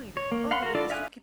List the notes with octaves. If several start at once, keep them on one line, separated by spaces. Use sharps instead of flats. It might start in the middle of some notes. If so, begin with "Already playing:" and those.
C#5
A#3
F5 F#5 B5 C6
F#4 A#4
D4 E4 F4 A4 D5
E5 F5 G#5 D#6 F#6